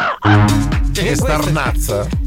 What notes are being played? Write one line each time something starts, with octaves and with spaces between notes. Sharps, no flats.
G#2